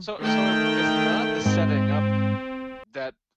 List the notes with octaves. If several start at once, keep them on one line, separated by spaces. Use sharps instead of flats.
D#3 A3 G5
G#2 C4